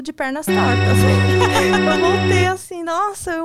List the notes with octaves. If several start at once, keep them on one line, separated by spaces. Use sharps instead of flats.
G2 F#4 A#6 E7